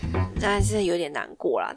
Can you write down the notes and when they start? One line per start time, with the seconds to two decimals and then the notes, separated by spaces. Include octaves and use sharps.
0.03 E2
0.14 F#2
0.36 E2
0.59 G#2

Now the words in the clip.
但是有点难过啦。